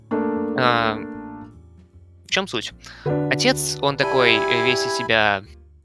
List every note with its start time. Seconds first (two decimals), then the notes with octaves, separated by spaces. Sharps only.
0.11 A3 A#3 D4
3.06 D3 D4 F#4 B4 F#5
4.02 E4 G4 D5 G#5 A5 B5 D#7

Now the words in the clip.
А, в чем суть? Отец, он такой э, весь из себя